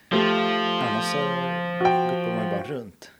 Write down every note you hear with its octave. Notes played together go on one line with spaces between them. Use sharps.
F3 A3 G4
F#4 G5